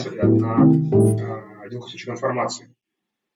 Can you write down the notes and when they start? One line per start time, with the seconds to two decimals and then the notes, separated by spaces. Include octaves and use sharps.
0.22 A2 F#3 B3 E4 G4
0.57 C3 D#3 A3 C4 E4
0.92 A2 G3 D#4 G4